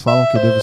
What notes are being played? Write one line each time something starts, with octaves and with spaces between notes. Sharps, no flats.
E5
C5